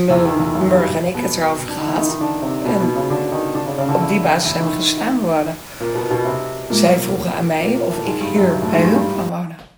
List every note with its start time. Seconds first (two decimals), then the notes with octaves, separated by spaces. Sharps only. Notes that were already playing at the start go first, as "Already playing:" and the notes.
0.10 E2 E3
0.25 D#3
0.40 E2 E3
0.55 F#2 F#3
0.70 G2 G3
1.15 B2 B3
1.68 D4
1.77 D#4
1.86 E3 E4
1.98 D#3 D#4
2.08 D#3 D#4
2.20 D3 D4
2.42 C3 C4
2.65 B2 B3
2.80 B2 B3
2.96 C#3 C#4
3.10 D3 D4
3.32 D#3 D#4
3.55 D3 D4
3.66 C#3 C#4
3.78 C#3 C#4
3.89 D3 D4
4.01 E3 E4
4.45 E3 E4
4.60 D#3 D#4
5.80 A#2 A#3
5.95 B2 B3
6.10 B2 B3
6.25 C3 C4
6.70 A#2 A#3
7.60 A#2 A#3
7.75 A#2 A#3
7.90 A2 A3
8.05 G#2 G#3
8.21 G2 G3
8.35 F#2 F#3
8.50 G2 G3
8.62 A2 A3
8.72 G#2 G#3
8.85 G2 G3
8.96 G2 G3